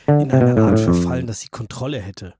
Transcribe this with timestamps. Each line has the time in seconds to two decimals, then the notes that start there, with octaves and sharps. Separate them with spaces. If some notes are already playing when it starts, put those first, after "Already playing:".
0.08 D3
0.33 C3
0.41 B2
0.57 A2
0.67 G2
0.72 A2
0.88 F2